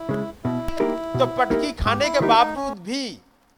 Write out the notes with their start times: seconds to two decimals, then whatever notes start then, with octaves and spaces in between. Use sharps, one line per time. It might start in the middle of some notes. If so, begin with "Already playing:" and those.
Already playing: E4
0.09 C#3 G#3
0.44 B2 E4
0.80 A#3 D#4 G4 A#4
1.14 B2
1.50 A#3 D#4 G4 A#4
1.86 G#2 G4
2.03 E4
2.20 D#3 A#3 D#4 E4 G4
2.38 D#4
2.56 C#4